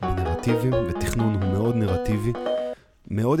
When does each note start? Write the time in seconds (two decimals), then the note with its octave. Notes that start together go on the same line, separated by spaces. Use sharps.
0.03 F#3 F#4
0.17 F#4
0.25 B3 G#4
0.39 B4
0.48 D#4 A#4
0.72 F4 C#5
0.95 G#3
1.19 G#3
1.42 B3
1.65 B3
1.88 B3
2.12 F4
2.35 B3
2.46 D#5
2.58 B3